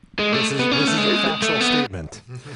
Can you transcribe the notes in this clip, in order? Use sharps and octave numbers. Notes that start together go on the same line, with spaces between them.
G#3
A3
B3
C#4
A3
G#3
A3
B3